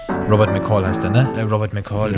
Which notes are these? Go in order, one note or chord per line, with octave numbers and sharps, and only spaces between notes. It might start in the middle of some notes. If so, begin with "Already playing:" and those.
Already playing: E5
G1 F#2 D3
F#1 F#2 E3 D5
A1 A2 E3
C3 A4